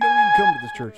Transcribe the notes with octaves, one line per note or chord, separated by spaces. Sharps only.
G#5